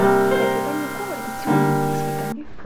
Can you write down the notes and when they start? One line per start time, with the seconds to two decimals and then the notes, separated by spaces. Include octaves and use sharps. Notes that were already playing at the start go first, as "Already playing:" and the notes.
Already playing: C3 G3 A#3 G4
0.31 C5
0.41 A#4
1.47 D3 G3 A#3